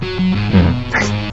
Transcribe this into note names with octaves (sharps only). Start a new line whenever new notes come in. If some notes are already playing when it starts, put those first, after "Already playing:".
F#3
F#3
G#2
A2
C#3
B2
G#2